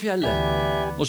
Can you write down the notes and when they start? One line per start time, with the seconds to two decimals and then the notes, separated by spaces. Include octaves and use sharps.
0.23 D2 E3 B3 G4 D5 E5 G#5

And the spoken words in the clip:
fjellet. Og